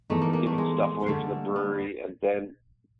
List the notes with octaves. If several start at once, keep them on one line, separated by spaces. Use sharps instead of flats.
E3 G3 A3 B3 D#4 G#4
A#3
A#3
A3
G#3
G#3
D3 G3 A3 A#3
B3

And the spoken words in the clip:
giving stuff away for the brewery, and then